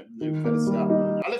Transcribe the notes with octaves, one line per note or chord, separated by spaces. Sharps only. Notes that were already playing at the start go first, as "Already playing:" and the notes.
D#3
A#3
G3
D#4